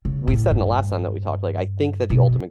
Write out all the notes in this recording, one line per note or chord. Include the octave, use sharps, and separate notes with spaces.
C#3
A2
G2
B2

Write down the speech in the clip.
we said in the last time that we talked, like I think that the ultimate